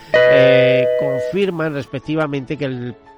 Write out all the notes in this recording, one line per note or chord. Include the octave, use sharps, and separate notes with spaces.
B4 D#5